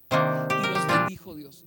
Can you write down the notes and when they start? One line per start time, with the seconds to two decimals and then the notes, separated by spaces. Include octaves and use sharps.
0.11 C3 D#3 A#3 D4 C5
0.50 G4
0.63 A#4
0.75 G4
0.89 A#2 G3 D4 F4